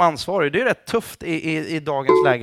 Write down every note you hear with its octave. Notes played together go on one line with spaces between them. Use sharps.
F#4 A4